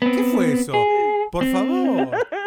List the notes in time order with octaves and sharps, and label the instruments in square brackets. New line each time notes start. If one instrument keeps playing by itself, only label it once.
[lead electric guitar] B3 C4
G#4
C4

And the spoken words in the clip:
¿Qué fue eso? Por favor.